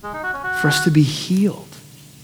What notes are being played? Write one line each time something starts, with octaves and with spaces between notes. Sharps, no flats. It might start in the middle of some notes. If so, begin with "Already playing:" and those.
G#3
D#4
F#4
C#4
F#4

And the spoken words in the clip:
for us to be healed